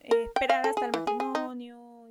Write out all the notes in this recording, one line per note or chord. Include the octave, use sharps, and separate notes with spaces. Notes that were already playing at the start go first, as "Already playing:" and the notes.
A#4
G5
F5
A4
G#4
E3
G#4
G#4
D#4